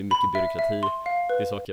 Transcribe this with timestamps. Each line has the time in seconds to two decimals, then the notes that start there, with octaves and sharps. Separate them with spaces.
0.11 B5
0.35 E5
0.59 E5
0.83 C6
1.06 F5
1.30 B4